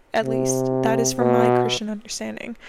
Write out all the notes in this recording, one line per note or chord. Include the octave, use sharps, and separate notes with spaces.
C3
B2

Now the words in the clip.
At least that is from my Christian understanding.